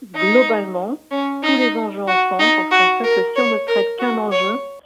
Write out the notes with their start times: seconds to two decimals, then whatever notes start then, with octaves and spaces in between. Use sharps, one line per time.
0.15 D#4
1.11 C#4
1.43 D#4
2.08 F#4
2.39 D#4
2.71 F#4
3.04 A#4
3.36 C#5
3.68 A#4
3.99 F#4
4.32 C#5